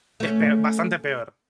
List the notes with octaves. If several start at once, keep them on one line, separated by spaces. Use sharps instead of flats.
A3 C#4